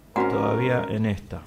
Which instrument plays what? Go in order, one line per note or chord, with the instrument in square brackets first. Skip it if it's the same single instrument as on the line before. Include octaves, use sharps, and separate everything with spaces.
[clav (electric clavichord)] G#2 [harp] C4 C#4 [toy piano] F#4 F#5 [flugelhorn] A#4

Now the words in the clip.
todavía en esta.